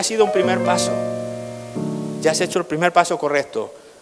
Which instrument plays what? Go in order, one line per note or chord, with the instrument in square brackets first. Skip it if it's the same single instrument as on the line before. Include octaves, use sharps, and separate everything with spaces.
[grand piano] F#5
D#5
D5
A#2 F#3 A#3 C5
C5
D5
D#5
D#3 F#3 A3 D4